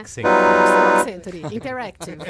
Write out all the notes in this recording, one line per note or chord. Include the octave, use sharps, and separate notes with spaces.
F#3 G3 B3 D#4 F4 B4